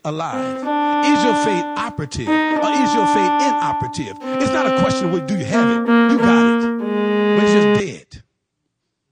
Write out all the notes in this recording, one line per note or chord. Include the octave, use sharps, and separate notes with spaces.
C4
D4
D#4
D4
C4
A#3
A#3
A#3
G#3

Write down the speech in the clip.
alive? Is your faith operative? Or is your faith inoperative? It's not a question of do you have it? You got it. But it's just dead.